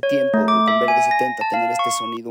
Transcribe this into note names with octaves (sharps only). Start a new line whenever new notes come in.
C#5
A3
D6
E5
G#5
A#6
A5
F5
C#6